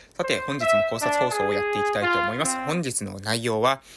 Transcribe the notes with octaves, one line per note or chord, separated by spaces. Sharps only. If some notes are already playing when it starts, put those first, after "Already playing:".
C5
E5
D4
G#4
F4
C4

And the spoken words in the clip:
さて、本日も考察放送をやっていきたいと思います。本日の内容は、